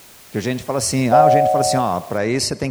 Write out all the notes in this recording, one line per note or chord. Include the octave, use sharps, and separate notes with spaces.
C#5 D#5 F#5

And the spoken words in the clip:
Que a gente fala assim, ah, a gente fala assim, ó, para isso você tem